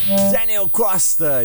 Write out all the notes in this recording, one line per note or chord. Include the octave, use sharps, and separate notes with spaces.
G3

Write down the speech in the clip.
Daniel Costa.